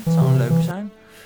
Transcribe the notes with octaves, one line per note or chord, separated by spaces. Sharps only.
E3
C3
E3